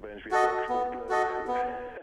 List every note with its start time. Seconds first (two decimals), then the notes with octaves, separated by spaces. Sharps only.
0.31 F#4 A4 D#5
0.69 B3
1.09 F#4 A4 D#5
1.48 B3